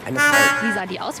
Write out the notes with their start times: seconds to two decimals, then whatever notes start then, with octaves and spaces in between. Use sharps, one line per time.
0.18 D4
0.32 C#4